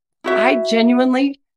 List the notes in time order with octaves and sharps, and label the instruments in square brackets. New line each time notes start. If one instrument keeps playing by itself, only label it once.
[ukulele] E4 F#4 E5